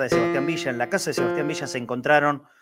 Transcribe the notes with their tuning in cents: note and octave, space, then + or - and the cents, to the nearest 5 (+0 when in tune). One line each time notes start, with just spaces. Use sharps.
F3 -35
F3 -5